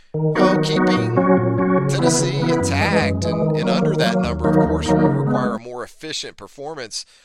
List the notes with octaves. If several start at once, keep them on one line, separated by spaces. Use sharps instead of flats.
D#3
F#3 B3 D#4 F#4
D#3
F#3 B3 D#4 F#4
A#2
F#3 C#4 F#4
A#2
F#3 C#4 F#4
C#3
E3 B3 E4
C#3
E3 B3 E4
F#2
E3 G#3
F#2
E3 G#3
D#3
F#3 A#3
D#3
F#3 A#3
D#2
D#3 F#3 A#3 D#4
D#2
D#3 F#3 A#3 D#4
C#3
G#3 B3